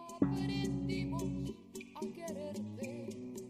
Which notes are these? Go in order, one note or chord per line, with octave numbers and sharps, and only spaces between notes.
C2 C#3 F#3 C#4